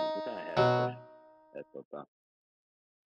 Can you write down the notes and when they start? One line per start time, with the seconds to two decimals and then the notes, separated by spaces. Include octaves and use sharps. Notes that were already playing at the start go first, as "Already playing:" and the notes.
Already playing: D#4
0.57 B2 F#3